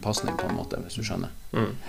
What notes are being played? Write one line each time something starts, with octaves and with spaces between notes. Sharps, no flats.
G3
E3
F#3
C#3